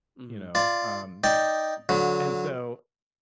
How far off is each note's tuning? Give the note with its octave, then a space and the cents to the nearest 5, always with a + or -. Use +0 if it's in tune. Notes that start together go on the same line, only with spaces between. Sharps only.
F4 -10 D5 +5
D#4 +0 D5 +0 G5 +0
D3 -25 F#3 -25